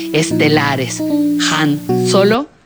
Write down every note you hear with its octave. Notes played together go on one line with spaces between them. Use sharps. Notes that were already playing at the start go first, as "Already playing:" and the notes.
Already playing: F#3 E4
A#2 F3 D#4
D#4
D4
B2 F#3 F#4